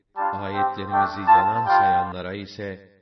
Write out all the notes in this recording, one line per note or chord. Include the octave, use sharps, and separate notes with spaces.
G3 D4 F4 A5
C4 G4 G5
A3 D4 G4 G5
C4 F4 A5
G3 F4 G5